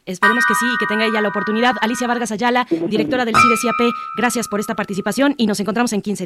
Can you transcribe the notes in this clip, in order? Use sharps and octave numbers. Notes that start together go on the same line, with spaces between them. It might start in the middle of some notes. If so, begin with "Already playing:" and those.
B5 D6 D#6 F#6 G6 A#6
D#6 E6 D7